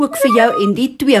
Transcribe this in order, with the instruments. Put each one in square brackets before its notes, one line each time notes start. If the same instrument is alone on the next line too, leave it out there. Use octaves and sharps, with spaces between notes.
[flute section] E5
C#5
D6
D#5
D#6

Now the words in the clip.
ook vir jou en die twee